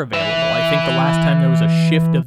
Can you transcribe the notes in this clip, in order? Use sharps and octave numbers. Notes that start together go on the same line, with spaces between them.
E3 E5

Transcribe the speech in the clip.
available. I think the last time there was a shift of